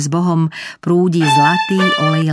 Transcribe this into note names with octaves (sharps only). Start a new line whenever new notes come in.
A5
D5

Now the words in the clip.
s Bohom, prúdi zlatý olej